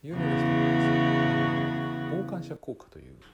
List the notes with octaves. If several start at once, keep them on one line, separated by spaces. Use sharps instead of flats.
E2 C#3 F#4